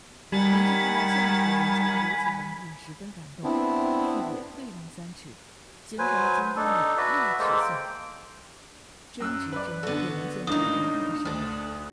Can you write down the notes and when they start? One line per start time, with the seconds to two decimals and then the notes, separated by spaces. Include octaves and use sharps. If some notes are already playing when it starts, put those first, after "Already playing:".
0.32 D#3 G3 F#5 G#5 B5 A6
3.44 B3 C4 D4 E4
5.98 F#3 B4 C5 G#5
6.56 D4 D#4 A4
6.97 F#4 B4 D5 E5
7.39 G#3 A#3 A4 C5
7.61 G5
9.20 F#2 E6 F#6
9.53 B4 D5
9.83 D3 B3 F#4 A4
10.47 C#2 A2 A#3 D4 D#4 D#6
11.25 D2 D4 A4